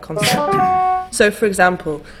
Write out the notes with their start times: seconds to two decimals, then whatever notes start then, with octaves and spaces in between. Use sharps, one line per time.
0.16 G#3
0.26 B3
0.37 D4
0.47 G4
0.58 F#4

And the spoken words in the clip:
concept. So, for example,